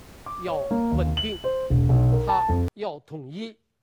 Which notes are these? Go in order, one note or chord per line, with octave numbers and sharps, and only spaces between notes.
D6
C#5
A#3
D#2
F#7
C5
E1
B1
A#4
A5
F2